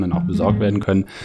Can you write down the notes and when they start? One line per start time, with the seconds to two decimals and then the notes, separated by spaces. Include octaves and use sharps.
0.13 F3
0.33 G#3
0.42 A#3
0.49 G#2 G#3